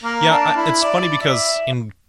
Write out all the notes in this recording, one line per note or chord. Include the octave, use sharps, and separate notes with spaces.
A#3
D4
E4
D5
E5